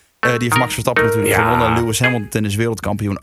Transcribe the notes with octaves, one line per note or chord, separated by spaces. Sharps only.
A3
D#3 A#4
A3 D#4 A#4
G#4